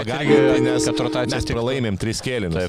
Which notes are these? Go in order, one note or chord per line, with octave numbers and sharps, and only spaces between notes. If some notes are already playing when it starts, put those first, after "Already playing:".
D#4 F4 G4 A4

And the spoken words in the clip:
Pagaudyti, nes tiktų. pralaimėm tris kėlinius.